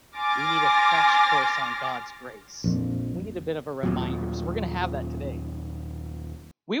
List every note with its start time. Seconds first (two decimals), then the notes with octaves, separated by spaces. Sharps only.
0.15 G#5 C6 D6 F6 A6 A#6
2.64 A#1 F2
3.83 D#2 A#2 F#3